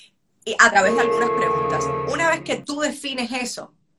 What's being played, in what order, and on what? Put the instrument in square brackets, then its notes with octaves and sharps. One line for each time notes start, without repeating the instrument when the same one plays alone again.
[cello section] D#2 C#3 F3 [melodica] A3 [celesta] A#4 C#5